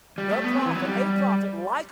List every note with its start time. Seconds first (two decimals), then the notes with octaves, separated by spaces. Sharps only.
0.18 G3
0.31 A3
0.44 B3
0.56 C4
0.66 E3
0.75 F#3
0.85 G3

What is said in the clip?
the prophet, a prophet like